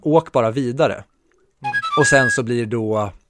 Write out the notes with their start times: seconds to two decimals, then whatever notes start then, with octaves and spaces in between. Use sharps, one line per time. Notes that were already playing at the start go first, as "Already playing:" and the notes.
1.64 G#5
1.73 G#6
1.82 E6
1.91 D6
2.00 G#6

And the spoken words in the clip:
åk bara vidare. Mm. Och sen så blir då